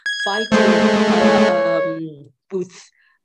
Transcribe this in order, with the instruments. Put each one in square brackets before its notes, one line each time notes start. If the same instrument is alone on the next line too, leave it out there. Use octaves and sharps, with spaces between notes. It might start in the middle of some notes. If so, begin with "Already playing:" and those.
[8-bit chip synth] G#6
[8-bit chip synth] G#3 A3 [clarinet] C5
[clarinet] C#5